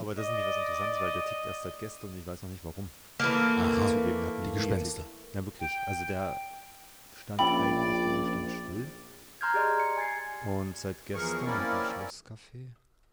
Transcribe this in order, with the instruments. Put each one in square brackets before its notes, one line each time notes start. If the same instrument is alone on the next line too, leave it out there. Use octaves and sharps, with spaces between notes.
[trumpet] D5 [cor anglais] D#5
[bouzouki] E3 A3 A#3
[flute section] G5
[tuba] A#1 [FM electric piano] C#4 F4 E5 [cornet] D5 [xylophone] G5 B5 D7
[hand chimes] A#5 C6 F6 G6 G#6
G4 G#4 D5 D#5
C#7
G#5 G#6 A6 C7
[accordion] E2 E3 F3 G#4 A#4 C#6
A#3 C4 C#4 E4 A#4 D5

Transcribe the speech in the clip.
Aber das ist nämlich was Interessantes, weil der tickt erst seit gestern und ich weiß noch nicht warum. Aha, zugeben, hat mich die Gespenster. getickt. Na wirklich. Also der stand eigentlich, die Uhr stand still. Und seit gestern, wir hatten ein Schlosscafé,